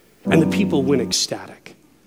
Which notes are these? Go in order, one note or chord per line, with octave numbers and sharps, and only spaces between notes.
F#2 E3 G3 B3